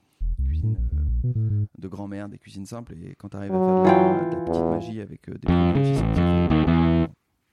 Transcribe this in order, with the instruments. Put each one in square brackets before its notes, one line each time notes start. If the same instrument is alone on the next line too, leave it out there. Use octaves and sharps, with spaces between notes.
[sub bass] E1
C2
D#2
A2
A#1
D2
A#1
B2
A2
G#2
[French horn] F#3
[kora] E3 F4 G5
[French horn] E2
[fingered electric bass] F2
C#3
A1
F2
D#2
E2